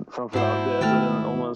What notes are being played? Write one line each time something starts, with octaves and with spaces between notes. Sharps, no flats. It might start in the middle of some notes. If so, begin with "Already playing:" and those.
G#2 D4 E4 F#4 C5
D#3 A3 G5 A5 F6